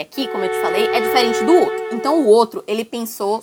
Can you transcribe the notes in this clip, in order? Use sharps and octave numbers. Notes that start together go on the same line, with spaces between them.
F#4 A4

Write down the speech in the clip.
aqui, como eu te falei, é diferente do outro. Então o outro, ele pensou